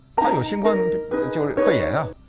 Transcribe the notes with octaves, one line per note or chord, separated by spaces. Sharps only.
D#4 A#4 A#5
D#4 A#4
D#4 G#4 B4
D#4 G#4 B4 C#5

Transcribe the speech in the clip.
他有新冠就是肺炎啊，